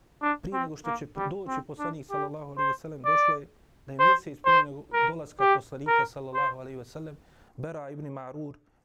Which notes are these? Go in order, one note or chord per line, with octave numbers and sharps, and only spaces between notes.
D4
C4
A#3
G3
C4
D4
G4
C5
D5
C5
C5
A#4
G4
A#4
C5